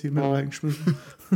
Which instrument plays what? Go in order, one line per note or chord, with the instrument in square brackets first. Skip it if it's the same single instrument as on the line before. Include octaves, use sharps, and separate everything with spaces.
[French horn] C#3